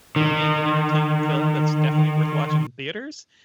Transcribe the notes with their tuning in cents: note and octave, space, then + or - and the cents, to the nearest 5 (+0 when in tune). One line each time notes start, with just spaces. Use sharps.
D#3 -35